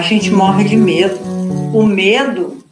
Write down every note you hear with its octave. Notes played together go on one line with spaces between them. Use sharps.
F#3
D3
F#4
B3
F#3
D3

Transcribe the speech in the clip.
gente morre de medo. O medo